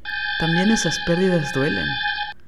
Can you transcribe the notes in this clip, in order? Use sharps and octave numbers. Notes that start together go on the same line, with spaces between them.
G#5 G6 A6